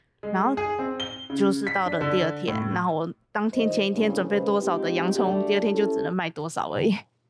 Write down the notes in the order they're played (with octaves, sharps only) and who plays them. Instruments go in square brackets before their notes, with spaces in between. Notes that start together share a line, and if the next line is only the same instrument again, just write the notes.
[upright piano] G#3
G#4
C4
G7
C#3
B6
D4
D3
A2
[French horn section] G2 A#2 D#3 C5 D#5
G2 A#2 C#3 E3 A3 C4
D#2 C#3 G#3 A#3 B4 C5
G#3 C4 D#4 F4 G4
D#2 A3 D4 F#4 G4
C#4 E4 G4 A4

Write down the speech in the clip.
然后就是到了第二天，然后我当天前一天准备多少的洋葱，第二天就只能卖多少而已。